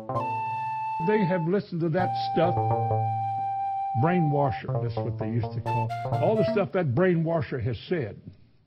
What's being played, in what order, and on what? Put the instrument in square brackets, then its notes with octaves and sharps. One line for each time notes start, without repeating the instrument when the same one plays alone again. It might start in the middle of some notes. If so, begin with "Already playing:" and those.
Already playing: [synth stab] A2
C3
[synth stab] A#2 [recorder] C6
[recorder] A5
[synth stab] A#2 [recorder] G5
[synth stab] A#2
A2
A#2
A2
C3
A#2
A2
A2
A#2
[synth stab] A#2 [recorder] A5
[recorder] F5
[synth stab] C3
[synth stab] A#2 D3 [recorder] F5
[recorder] E5
[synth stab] A#3